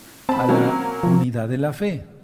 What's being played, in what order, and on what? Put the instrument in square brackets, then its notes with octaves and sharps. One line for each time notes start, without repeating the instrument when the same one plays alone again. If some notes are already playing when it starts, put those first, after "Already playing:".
[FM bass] C4 [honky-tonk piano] A5 B5
[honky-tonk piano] F#3 A#3 C#4
[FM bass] F3